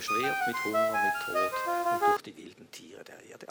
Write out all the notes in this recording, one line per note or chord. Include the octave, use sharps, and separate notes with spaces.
D#6
G5
F#5
C6
E5
G#5
F6
D#5
C5
F4
F4
G#4